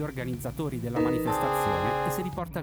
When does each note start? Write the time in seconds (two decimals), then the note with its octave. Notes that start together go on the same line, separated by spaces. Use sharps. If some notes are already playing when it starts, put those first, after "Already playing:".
0.96 D#4 A#4 B4
1.27 C4 D4 G#4 A5
1.72 G#5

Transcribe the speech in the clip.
organizzatori della manifestazione e se li porta